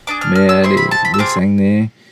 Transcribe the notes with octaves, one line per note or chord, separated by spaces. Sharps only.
D4 G#4 D6
F6
F6
E6
C4 E4 G#4 C6
B5
A5
B5
E6
C4 F4 G#4 D6